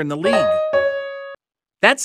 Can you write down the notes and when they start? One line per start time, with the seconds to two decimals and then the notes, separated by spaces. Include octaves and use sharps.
0.25 C#5
0.33 D#5
0.73 C#5